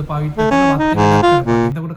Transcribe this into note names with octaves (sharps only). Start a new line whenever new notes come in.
A3
C#4
D#4
G#2
F4
A#2